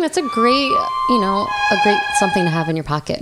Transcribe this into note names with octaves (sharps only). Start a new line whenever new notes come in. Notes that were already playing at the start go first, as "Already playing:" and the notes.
D6
C6
G#5
G#5